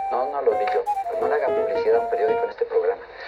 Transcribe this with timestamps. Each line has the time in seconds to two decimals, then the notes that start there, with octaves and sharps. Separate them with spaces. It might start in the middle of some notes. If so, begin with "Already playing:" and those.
Already playing: G5
0.51 C5 F#5
0.87 G#5
0.95 G5
1.05 F5
1.13 E5
1.22 A4 F5
1.30 E5
1.38 D#5
1.45 G#4 E5
1.57 A4
1.75 A#4
1.86 E5
1.93 A#4 F5
2.28 A#4